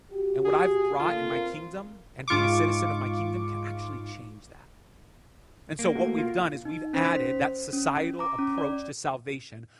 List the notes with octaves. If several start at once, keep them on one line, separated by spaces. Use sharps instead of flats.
F#4 G4
G#4
D3 A#3 F4
C4 A#4
G#2 F4 C#6 D6
A#3
A3 F#4
F4
D#4
C#4 C5 B6
C#4
A#5 D6
C#4
D5